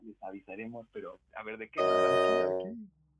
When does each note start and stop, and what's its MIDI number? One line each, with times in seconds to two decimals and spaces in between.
1.78 2.68 42
1.78 2.43 75